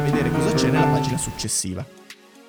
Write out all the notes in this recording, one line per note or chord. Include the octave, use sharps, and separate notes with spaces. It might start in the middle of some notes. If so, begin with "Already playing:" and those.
Already playing: D3
E2
D#3
C3
D3 A5